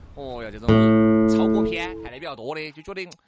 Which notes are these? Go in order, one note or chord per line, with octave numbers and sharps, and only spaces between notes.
A2